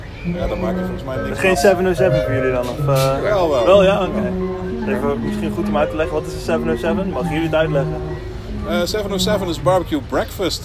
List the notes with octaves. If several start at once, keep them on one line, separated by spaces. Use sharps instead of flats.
F3
F#3 C5
D#4
F4
A#4 C#5
G#2 A#4 C#5
C#5 F5
C3 C5 D#5
C#3
C5 D#5
A#4 C#5
A#2
C3 A#4 C#5
D#3
C#3 A#4
F#4
D#4
F#4
F4
F#3
F3
F#3 F#4
G#3
F#3
F#4
A#3
G#3 D#4
A#3
A#3
G#3 F4
G#4
C5
G#4
F#4
A#3
F#4
F4
G#3 D#4
F#3
C#4
F3
D#3 D#4
F#4
F4
G#3
F#3
D#4
C#3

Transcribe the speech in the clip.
Ja, dan maak je volgens mij niks is geen af. 707 voor jullie dan? Of, eh, Wel, wel. Wel, ja? Oké. Even misschien goed om uit te leggen, wat is een 707? Mag jullie het uitleggen? Eh, 707 is barbecue breakfast.